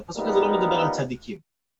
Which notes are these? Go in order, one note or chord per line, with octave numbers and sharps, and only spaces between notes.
F3 G3 A#3 B3 D#4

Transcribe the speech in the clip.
הפסוק הזה לא מדבר על צדיקים.